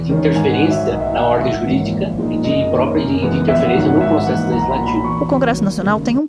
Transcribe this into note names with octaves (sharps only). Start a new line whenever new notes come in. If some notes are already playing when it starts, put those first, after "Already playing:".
Already playing: E2
D#3 G#3 C#4
G#2 G#5
F#5
D#3 F#3
E5
B1 D#5
E5
D#5
B2 F#3 F#5
E5
G#1 E5
G#2 E3 A#3 C#4
A#1
A#2 G#3 D#4
F#2 D#5
D#3 A#3 C#4
F#2
E3 G#3 B3
A#1 E5
F#5
G#2 D#3 F#3
F#5
G#2 E5
E3 A#3 F#5
B1 A#5
B5
A#2 F#3
B5
E2 C#6
C#3 F#3 C#4
D#2
C#3 G#3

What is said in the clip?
de interferência na ordem jurídica e de própria e de interferência no processo legislativo. O Congresso Nacional tem um